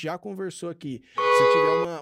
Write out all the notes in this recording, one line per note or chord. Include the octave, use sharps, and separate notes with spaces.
G#4 B4 C#6